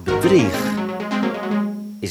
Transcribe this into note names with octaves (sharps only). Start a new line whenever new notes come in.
A#1 G#2 D#3 F#4 A#4
C4 D#4
A#3 C#4
G#3 C4
G#3
F#3
F#3
G#3
G#3 C4
F#3 A#3
G#3
F#3
G#3